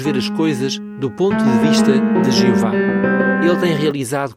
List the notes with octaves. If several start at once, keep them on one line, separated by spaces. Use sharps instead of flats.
G#3
A3
A#3
A3
G#3
F#3
G3
G3
B3
C4
C4